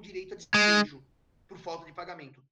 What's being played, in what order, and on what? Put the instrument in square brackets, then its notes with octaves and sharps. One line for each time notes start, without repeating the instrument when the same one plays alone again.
[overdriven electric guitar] G#3